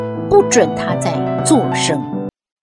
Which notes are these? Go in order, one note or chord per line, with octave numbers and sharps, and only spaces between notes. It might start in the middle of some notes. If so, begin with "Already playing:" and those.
Already playing: A2 B4
E3 B3
A2 B4
F#5
E3 B3 F#5
E5
C3 D5
E5
F#3 C4 F#5
E5
C3 F#5
F#5
F#3 C4
A5
D3
G3 B3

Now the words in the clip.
不准他再作声。